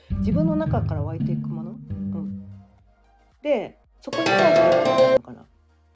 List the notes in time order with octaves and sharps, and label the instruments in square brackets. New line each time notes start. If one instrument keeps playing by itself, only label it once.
[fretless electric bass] F#1 D#2 G3
E3 F#3 G#3
E2 G#2 C3 D#3
D3 A3 B3
G2
[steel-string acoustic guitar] C#5
G3
E3
F2
G2
C4
C4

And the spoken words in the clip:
自分の中から湧いていくもの？うん、でそこに対してこう何て言うのかな